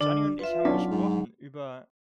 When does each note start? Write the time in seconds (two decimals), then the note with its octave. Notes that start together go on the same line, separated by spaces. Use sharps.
0.01 D3 D4 D5
0.39 F4 B4 E5
0.65 B1 F#3 C#4 D4
0.91 G#2